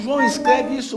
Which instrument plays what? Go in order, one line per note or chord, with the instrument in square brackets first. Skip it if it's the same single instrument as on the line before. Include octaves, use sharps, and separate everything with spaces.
[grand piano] D4 [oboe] A#5
[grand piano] D#4
D4
[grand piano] D#4 [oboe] A5
[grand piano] D4
D#4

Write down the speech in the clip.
João escreve isso